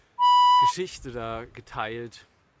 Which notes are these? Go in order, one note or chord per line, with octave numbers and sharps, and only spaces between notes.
B5